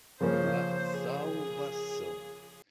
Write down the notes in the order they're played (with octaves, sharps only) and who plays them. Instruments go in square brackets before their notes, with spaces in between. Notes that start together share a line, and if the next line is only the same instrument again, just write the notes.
[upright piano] C#3 F3 A#3 C#4 [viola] C5
[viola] G#4